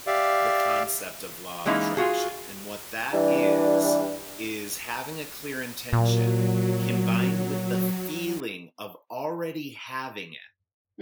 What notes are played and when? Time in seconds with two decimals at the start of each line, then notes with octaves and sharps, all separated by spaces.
0.07 G4 D5 E5 F5
1.65 E3 G#3 A#3 C#4 D#4 E4
1.97 F4 F#4 G#4
3.13 E3 G3 D4
5.93 A#2 F#3